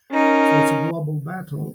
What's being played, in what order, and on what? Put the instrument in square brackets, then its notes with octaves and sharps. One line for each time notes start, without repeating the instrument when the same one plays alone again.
[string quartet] C#4 D#4 A#4